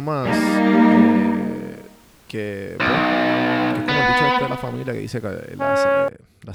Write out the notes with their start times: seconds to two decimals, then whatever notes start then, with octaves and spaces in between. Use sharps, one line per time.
0.24 G3 A#3 D#4
2.80 B1
3.89 B3
5.60 C#4